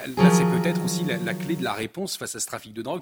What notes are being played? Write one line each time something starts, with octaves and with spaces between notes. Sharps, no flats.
D#3 F3 F#3 G#4